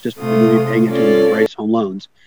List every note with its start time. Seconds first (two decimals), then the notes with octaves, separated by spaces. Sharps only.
0.18 C3 A3 F4 D#6
0.86 C4 C#4 F4 A4 C#5 D5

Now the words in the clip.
Just they'll be paying it to Embrace Home Loans,